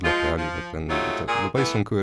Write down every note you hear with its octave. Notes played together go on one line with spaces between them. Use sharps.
F3 G#3 F4
F3
G#2 C3 F#3 A3 D#4 F4
A#2 G#4
E3 A3 B3